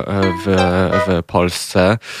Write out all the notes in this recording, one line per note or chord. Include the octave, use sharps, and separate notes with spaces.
E4
C5 G5
B4 D#5 B5